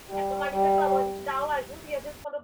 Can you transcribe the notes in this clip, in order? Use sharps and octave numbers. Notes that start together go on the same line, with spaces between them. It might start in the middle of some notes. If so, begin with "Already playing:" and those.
G3
G3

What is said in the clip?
É como a Lívia falou, a gente dá aula junto e às vezes quando eu